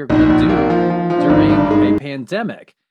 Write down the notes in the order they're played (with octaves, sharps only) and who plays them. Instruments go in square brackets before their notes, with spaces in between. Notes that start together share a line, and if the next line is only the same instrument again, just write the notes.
[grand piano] A#1 [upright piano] D#4
[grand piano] A#1
A#3
F3
F3
F3
[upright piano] D4
[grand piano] G#1 [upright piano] D#4
[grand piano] G2 [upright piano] D4
[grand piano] G#3 [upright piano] D#4
[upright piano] D#4